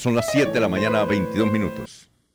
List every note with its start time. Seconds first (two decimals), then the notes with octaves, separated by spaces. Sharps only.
0.20 E5
0.28 D#5
0.36 D5
0.45 A2 E3 A3 C#5
0.77 C5
0.87 B4
1.08 B4
1.40 C5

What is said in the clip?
Son las 7 de la mañana, 22 minutos.